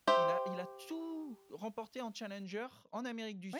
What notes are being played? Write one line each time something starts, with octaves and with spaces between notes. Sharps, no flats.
G4 C5 E5